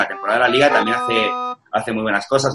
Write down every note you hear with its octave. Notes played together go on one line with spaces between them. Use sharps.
G4
E5
C4 G#4 A#4 G#5 A5
B3 D#6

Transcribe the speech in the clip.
La temporada de la Liga también hace, hace muy buenas cosas.